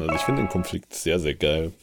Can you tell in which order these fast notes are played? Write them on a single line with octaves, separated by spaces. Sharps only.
E5 C#5 G#5